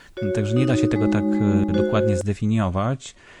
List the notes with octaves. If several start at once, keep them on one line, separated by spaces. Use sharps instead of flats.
F#4 C#5
D#4
G#3
G#3
F#4 C5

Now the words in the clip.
także nie da się tego tak e, dokładnie zdefiniować.